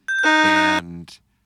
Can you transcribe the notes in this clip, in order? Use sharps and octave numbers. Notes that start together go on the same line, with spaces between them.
G6
G6
D#4 F#6
F#6